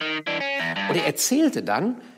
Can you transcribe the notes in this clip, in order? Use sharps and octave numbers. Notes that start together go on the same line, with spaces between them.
D#3
E3 D4
C#4
E2
G2
B3 G#4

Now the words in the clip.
Und er erzählte dann,